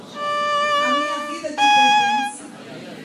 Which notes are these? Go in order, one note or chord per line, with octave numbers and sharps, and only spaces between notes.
D5
G#5